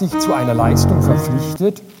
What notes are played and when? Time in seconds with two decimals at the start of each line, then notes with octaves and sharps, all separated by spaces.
0.12 D#4
0.60 F#1
1.07 D#3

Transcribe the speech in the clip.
dich zu einer Leistung verpflichtet,